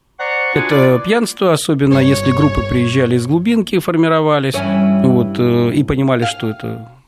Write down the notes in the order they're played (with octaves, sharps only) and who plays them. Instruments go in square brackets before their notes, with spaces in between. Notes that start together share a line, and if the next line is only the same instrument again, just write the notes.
[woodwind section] C5 D5 F#5 A#5 C#6
D4 F4 F#4 G#4 F#5
E4 F4 D5
[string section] G1 C#5
[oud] G2 E3 C#4
F5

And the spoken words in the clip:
Это пьянство, особенно если группы приезжали из глубинки, формировались, вот, э, и понимали, что это